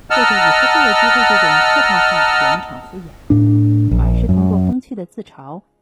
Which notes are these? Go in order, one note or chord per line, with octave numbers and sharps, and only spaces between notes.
D#5 F#5 A5 A#5 E6 F6
A2 D4
A#1
F#2